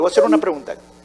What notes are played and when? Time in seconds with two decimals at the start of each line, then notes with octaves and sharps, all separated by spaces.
0.16 C#5
0.27 D#4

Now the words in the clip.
voy a hacer una pregunta.